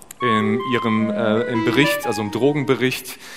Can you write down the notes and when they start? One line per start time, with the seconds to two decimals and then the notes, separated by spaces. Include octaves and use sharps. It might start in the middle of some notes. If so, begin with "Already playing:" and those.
0.20 C#6
0.39 G4
0.60 C6
0.98 G#3
1.36 B4
1.54 E4
1.84 D5
2.03 G#5
2.23 D#4